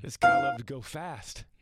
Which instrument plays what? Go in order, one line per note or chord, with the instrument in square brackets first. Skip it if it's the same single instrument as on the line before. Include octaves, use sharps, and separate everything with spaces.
[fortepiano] F5